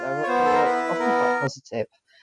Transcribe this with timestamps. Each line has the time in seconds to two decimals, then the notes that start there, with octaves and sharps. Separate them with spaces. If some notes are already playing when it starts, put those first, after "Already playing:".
Already playing: F4
0.23 C#5
0.28 B3 C5
0.45 A4
0.54 A#4
0.64 E4 B4
0.99 B3 A#4